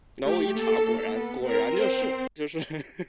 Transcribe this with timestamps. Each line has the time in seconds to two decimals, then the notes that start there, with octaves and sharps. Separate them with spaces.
0.24 A3 G4
0.54 A#3 A4
1.15 B3
1.46 C4 A#4
1.77 C5